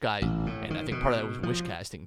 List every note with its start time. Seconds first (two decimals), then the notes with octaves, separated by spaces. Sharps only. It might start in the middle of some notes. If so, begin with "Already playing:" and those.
0.22 A1
0.46 A2
0.70 D#3
0.92 B2
1.43 F3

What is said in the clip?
guy. And I think part of that was wish casting